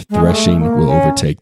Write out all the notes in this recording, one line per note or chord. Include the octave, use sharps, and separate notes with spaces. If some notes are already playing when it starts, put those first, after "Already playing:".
G#3
G#3
A3
A#3
C#4